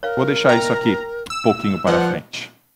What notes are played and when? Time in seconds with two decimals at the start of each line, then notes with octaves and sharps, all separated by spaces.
0.03 A#4 C#5 F5
0.49 G5 A#5
1.30 E6
1.87 F3 B4 C5 D5 F#5 D6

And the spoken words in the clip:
Vou deixar isso aqui um pouquinho para frente.